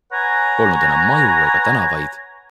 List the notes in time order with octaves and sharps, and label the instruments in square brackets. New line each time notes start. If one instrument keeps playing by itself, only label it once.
[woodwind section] B4 C#5 F#5 G#5 A#5